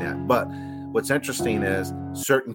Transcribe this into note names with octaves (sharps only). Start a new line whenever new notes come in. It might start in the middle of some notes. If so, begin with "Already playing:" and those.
Already playing: F#2 C#3 F3 G#5
F#2 C#3 F3 F#5